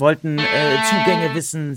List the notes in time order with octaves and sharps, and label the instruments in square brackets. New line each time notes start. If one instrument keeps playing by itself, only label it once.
[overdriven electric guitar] A3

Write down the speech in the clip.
wollten äh, Zugänge wissen.